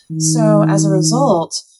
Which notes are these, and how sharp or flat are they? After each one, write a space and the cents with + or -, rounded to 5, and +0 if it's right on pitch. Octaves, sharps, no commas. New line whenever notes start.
D#3 +30